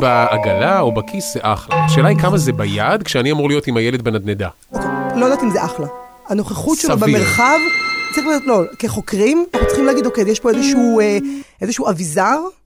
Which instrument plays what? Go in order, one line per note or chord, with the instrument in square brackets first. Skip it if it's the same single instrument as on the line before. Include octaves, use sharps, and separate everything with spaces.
[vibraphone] C5 C#5 D#5 E5 G#5 A#5
A3 D5
[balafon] D#3 G#5 C#6
[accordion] C#3 G3 C4 [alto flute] C5
[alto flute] C5
[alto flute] F4 [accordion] B5 D#6
[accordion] B3 [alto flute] B5
[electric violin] E6 C7
[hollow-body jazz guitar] G#4 B4 D5 D#5
C#4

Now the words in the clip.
בעגלה או בכיס זה אחלה. השאלה היא כמה זה ביד כשאני אמור להיות עם הילד בנדנדה. אוקיי, לא יודעת אם זה אחלה. הנוכחות שלו סביר. במרחב, צריך לדעת, לא, כחוקרים, אנחנו צריכים להגיד, אוקיי, יש פה איזשהו, אה, איזשהו אביזר